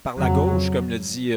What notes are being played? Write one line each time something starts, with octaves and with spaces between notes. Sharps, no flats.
F2 C#3 F#3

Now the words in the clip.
par la gauche, comme le dit